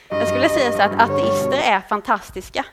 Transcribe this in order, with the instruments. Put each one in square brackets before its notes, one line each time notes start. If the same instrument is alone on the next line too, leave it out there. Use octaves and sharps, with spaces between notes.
[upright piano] G2 [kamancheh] D#5
[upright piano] G2
G2
G2
G2
G2
[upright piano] D3 [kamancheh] C#5
[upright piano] G3
B2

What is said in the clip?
jag skulle säga så att ateister är fantastiska.